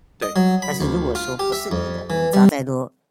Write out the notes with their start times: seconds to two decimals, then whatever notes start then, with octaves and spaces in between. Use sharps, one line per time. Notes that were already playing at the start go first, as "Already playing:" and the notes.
0.22 D#5
0.36 F#3
0.62 B5
0.81 D2
1.15 F4
1.39 G4
1.52 E5
1.71 F2
2.10 E3
2.33 G3